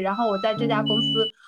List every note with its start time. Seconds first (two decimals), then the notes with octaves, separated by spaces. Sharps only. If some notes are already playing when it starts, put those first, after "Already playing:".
0.11 E6
0.57 D3 A3 C#4
0.86 F#7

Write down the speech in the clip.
然后我在这家公司